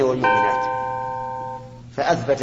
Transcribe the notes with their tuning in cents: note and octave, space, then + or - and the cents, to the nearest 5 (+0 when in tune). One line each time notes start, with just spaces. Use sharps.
C5 -35 G5 +0 A#5 -35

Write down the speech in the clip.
والمؤمنات. فأثبت